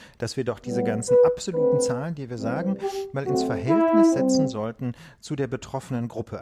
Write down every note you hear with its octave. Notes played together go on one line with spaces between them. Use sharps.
A2 G3 B3
B4
D3 A3 C4 B4
C3 E3 G3 C4
G4
C3 F#3 A3 C4 F#4
E4
C3 G3 C4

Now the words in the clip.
dass wir doch diese ganzen absoluten Zahlen, die wir sagen, mal ins Verhältnis setzen sollten zu der betroffenen Gruppe.